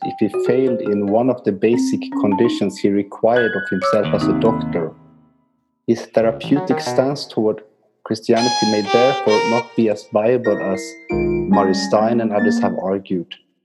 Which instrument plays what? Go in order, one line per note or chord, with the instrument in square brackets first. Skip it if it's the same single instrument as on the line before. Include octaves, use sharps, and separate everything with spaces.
[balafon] G5
F#4
G#4
C5
G#4
D5
C4
C#4
A5
D#4
[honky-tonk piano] F#6 G#6
[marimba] C#5 D6 E6
[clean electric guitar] D#2
[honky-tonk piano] C3 [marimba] D#4
[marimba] B5
[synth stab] C#2
A1
F#3
D#3
B2
[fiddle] G#5
G4
A#4
[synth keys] E4 A#4 A#6
C7
B1 D#3 G#3 D#4 F4 D7
G3 G#3 C#4 G#5 A#6
A3
A#3 A6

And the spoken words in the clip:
if he failed in one of the basic conditions he required of himself as a doctor. His therapeutic stance toward Christianity may therefore not be as viable as Murray Stein and others have argued.